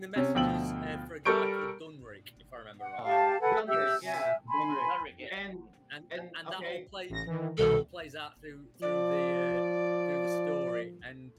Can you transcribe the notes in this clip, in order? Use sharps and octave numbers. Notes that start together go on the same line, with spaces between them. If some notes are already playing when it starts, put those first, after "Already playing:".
C3 C#4
D2 B2 F3 G5 E6 F#7
G3 A4 A#4 C#6 G6 D7
F#5
G4 F5 A5
A4 B4 F#5 G#5
G4 E5 E6 G6
E5 G#5
G#5 B5 C6
A1 A#6
D#3 E3
C2 B2 D#3 A4
F3 D5